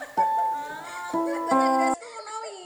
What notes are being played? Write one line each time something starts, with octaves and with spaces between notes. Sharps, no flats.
A5
E4
C4